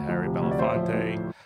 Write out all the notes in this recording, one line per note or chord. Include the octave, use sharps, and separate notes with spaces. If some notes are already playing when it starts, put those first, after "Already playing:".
Already playing: D2
F3
C3
D2
D5
A1 C5 E5
F3
A2